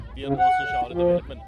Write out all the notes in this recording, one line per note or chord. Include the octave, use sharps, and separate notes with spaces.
C#3
F#5
F3